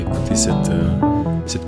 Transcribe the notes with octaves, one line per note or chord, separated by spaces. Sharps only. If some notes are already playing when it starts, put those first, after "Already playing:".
F#2 C3
C2 A3
D3 G3
A2 D4
E3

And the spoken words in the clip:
écouté cette, euh, cette